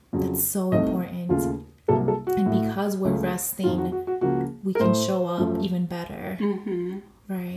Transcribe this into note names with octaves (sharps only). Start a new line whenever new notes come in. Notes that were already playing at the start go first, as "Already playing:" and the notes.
F2 C#3 F#3
C2 C3 D#3 A3 D#5
D#2 C#3 A3 F4
C2 C3 F#3 A#3 A4
A4
F#4
A2 A3
C#2 C#3 A3
F2 D#3 F#3 F4
F#4
F#4
F#4
C#2 C#3 F3 A#3 F#4
A#4
A2 A3 C5
F#2 F3 A3